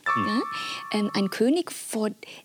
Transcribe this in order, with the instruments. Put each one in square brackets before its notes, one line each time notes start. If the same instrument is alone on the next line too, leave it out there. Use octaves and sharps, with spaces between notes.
[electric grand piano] C#6 D6 E6 A6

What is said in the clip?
Mhm. Ja? Ähm, ein König, vor,